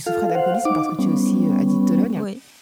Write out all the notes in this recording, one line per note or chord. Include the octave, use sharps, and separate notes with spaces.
F4 A4 F5
C5 F5 F#5
D#4 D6
G3 B3 C#4